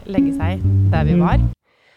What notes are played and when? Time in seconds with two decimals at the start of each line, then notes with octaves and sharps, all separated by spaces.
0.18 C#4
0.42 F#2
0.64 G2
0.94 D2
1.10 F3
1.32 A#1